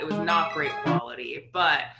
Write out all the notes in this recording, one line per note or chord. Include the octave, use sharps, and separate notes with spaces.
G#3
E5 C#6 D#6 E6
B6
G#4 G#5
C#3 E3 D4 E4 F4